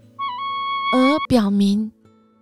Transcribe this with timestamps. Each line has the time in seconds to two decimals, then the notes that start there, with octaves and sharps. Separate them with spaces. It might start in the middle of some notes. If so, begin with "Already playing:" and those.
0.19 C#6
0.29 B5
0.38 C#6